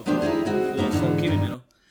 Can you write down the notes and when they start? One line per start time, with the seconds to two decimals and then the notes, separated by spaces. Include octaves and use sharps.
0.06 F3 A3 B3 D4 G4 C5
0.22 D#4 E4 G4 G#4
0.45 G#3 C4 F#4
0.77 A#3 B3 D#4 A4
0.93 G#2 D3 E3
1.26 G2 D#3 D#4